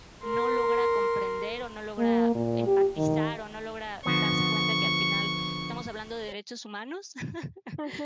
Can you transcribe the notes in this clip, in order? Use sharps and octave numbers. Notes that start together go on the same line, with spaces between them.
A#4 C6
A#3
A#2
G4
D#3
D3 F3 B3 C#6